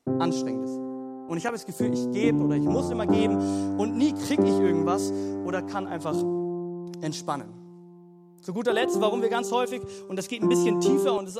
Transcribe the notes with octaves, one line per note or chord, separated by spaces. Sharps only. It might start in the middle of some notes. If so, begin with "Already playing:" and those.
C3 C4
B2 B3
D2 D3
F2 F3
G2 G3
G2 G3
F3 F4
G4
F4
G3 G4
F3 F4
G3 G4